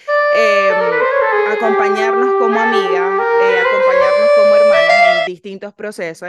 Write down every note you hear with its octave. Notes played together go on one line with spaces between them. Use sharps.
D5
A4
A#4
B4
C5
C#5
A4
G#4
G4
G4
G#4
A4
G4
G4
A#4
B4
C5
C5
C#5
D5
E5
F5
E5